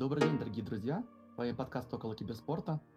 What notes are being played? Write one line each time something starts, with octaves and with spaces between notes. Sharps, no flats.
A#3 D#4 F#4 G#4 A#4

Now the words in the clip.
Добрый день, дорогие друзья. С вами подкаст «Около киберспорта».